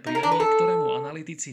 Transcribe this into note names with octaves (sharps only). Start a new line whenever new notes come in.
D#4
A#4
D4
B4
A4